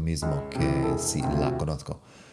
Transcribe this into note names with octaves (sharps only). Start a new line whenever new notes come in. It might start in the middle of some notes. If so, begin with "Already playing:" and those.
C#2
C3 E3
A4
E1 G#4
D2 C3 D#3
F4
F#4